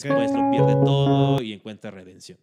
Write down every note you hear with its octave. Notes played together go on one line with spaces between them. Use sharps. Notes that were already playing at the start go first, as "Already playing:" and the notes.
C#4 C#5
C#4
C#3 B4
C#3
C#3